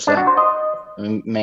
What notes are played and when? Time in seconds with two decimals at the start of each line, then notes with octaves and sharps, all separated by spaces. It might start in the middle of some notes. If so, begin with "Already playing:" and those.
0.07 D4
0.17 F#4
0.27 C5
0.37 D#5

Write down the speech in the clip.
sea, a mí me